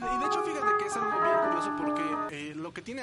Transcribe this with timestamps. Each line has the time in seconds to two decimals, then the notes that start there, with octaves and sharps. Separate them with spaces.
0.01 F#4
0.23 G#4
0.32 G4
0.62 G#4
0.92 G4
1.02 G#4
1.11 D#4
1.22 E4
1.32 D#4
1.42 D4
1.82 D4
2.12 D#4